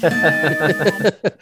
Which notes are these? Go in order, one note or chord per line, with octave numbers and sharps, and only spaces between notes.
A#3 D#4 D#5 A6